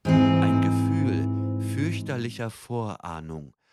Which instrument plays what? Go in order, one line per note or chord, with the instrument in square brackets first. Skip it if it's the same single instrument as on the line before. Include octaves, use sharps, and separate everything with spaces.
[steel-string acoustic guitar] G#2 E3 C4